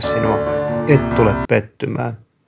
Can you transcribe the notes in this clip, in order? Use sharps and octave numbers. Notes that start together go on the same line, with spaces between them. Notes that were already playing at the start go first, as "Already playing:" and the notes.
D2 D5
D2
D3
A#2
C2
C2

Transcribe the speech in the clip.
sinua. et tule pettymään.